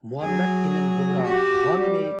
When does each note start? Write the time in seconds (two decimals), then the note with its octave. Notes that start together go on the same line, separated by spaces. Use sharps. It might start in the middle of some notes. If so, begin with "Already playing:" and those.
0.21 F#3 G#4
1.22 F#4 G4
1.81 G3